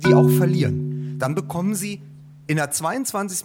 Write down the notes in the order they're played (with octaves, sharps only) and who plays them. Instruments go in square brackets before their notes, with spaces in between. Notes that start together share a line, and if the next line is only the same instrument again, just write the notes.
[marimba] D3 B3 F#4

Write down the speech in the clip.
die auch verlieren. Dann bekommen sie in der 22.